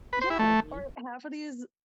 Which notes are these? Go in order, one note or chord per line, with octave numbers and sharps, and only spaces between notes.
B4
C5
E4
A3